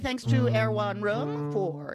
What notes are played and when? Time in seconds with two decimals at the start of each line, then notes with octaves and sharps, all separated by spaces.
0.23 A#2
1.13 D3